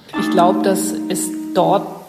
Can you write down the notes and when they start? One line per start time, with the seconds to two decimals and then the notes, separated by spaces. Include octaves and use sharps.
0.14 A3 D4 D#4 A5